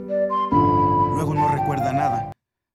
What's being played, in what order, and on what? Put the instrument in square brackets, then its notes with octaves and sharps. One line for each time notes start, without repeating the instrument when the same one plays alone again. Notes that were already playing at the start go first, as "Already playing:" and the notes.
Already playing: [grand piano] G3 B3
[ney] D5
C6
[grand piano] A1 G2 D3 F3 [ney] B5
[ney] A5
G5
F5
F5
G5